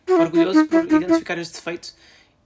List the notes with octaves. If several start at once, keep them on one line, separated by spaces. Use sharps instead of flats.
F#4
E4
E4
D#4
E4
D#4
E4